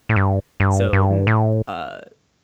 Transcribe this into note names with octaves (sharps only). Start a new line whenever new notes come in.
A2
G2
G2
G2
A2